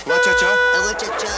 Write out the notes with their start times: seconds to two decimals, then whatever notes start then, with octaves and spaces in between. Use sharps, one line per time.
0.10 B4